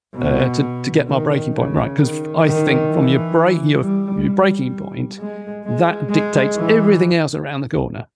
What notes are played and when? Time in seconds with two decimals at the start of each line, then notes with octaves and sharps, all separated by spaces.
0.15 B2
1.07 D#3
1.53 C#3
1.98 D#3
2.44 D#3
2.89 E3
3.82 G3
4.27 G3
5.19 G#3
5.65 G#3
6.10 G#3
6.56 E3